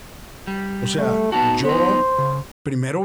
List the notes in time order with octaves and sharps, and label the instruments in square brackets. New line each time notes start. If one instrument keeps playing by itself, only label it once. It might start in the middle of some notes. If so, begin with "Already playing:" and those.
[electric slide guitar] G3
[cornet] A3
[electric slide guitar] B3 D#4 F#4 [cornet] A5
[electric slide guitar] B3 D#4 [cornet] C5
[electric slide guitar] C#3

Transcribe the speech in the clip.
O sea, yo primero